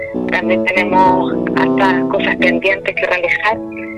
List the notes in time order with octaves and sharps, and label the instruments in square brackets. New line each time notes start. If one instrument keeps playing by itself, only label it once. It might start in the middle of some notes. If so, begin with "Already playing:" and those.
[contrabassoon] B1
A2
G#2
G1
C3
B1
C3
B1
E2